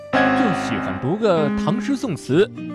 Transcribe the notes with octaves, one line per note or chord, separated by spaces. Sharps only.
G#1 C4 C#4 D#5 F#5 G#6
G#3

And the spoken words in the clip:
就喜欢读个唐诗宋词，